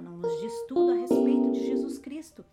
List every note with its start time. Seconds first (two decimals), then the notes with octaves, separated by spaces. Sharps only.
0.24 A#4
0.76 F4
1.11 B3 C#4 E4 G4 A4 A#4